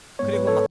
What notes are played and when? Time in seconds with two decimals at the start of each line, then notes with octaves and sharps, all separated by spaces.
0.19 G#2 G#3 B3 C#5
0.33 B4
0.47 A4 C#5